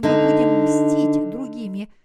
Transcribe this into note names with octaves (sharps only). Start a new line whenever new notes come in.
D3 D#4